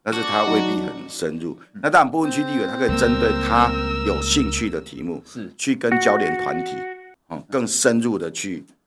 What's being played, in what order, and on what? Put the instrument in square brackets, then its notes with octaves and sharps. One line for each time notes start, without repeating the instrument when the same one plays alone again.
[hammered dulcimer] D4 D5 [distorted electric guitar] F#4
[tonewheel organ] F#3 [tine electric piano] D#4
[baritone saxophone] C4
[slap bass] C#2 G3 A#3 [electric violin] A#4 E6
[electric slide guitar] F#4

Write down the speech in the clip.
但是它未必很深入。嗯、那当然不分区立委，它可以针对他有兴趣的题目，是去跟焦点团体哦更深入的去